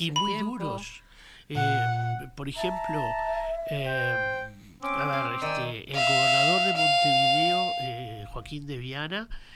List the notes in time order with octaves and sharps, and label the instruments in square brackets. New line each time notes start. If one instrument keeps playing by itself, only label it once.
[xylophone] B5
[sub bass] A#2 [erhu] F#5
[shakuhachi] E5 [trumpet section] A5 A#5
[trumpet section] C5 G5
[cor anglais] C4 [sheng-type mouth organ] C#4 [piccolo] D6
[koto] F5
[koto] D#3 G#5 [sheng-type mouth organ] D5 G5 E6
[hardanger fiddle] E5 F5
F5